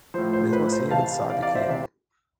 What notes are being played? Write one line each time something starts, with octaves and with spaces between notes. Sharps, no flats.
A2 F3 C5
C5
B4
C5
C3 E3 F5 A5
D5 F5
D5 F5
C5 E5
C3 E3